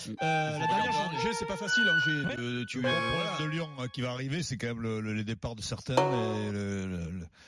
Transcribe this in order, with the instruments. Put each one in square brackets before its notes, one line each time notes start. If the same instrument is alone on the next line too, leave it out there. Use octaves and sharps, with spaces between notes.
[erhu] G5
A5
A#4
F#6
[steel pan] C5 [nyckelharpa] G#5 C#6
[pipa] F#3